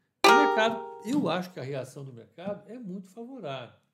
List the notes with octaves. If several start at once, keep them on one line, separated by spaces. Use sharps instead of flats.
G4 G#4 A#4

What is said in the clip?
E o mercado, eu acho que a reação do mercado é muito favorável.